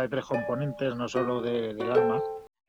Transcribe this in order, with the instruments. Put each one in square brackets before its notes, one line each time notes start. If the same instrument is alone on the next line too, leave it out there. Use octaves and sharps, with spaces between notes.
[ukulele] D5 G#5
F#4 D#5
F#4 D5
A4 C5 G5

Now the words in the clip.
de tres componentes, no solo del alma.